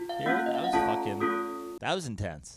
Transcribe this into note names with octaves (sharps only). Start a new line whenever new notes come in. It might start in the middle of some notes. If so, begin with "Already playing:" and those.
Already playing: F4
F5
A#3 C#4 F4 F#5
D#5
F5
F#5
A3 C#4 F4 A4 A5
A#5
A3 C#4 F4 A4 D#6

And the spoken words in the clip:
here. That was fucking, that was intense.